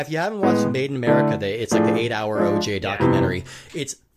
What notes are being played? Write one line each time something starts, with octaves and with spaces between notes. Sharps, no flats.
A2 G#3 B3
D3 A3 E4 A4 D5
A2 F3 A3 D4 G#4
F3 G#3 D4
F2 C3 E3 B3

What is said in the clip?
If you haven't watched Made in America, they, it's like the eight-hour OJ documentary. It's